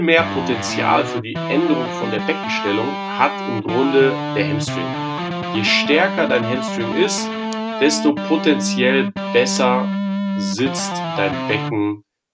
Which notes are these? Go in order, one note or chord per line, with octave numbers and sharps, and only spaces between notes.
G2
F2
G2
A2
B2
E3
F3
E3
F3
G3
G3
A3
G3
F3
E3
D3
C3
D3
F3
F3
F3
G3
A3
A3
G3
A3
A3
A3
A3
G3
G3
A3
G3
A3
G3
G3
F3
G3
F3
E3
D3
C3
D3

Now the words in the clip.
mehr Potenzial für die Änderung von der Beckenstellung hat im Grunde der Hamstring je stärker dein Hamstring ist, desto potenziell besser sitzt dein Becken